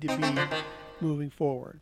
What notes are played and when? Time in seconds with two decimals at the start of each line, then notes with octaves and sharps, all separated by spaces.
0.08 C4 D#4
0.22 A3 C4
0.36 D3 F3
0.51 D#3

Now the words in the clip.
to be moving forward.